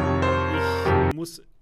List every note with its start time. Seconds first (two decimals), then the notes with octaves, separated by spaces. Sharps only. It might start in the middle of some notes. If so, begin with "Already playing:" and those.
Already playing: F2 C3 D#3 C#5
0.22 C5
0.54 A#4
0.85 F2 C3 D#3 G4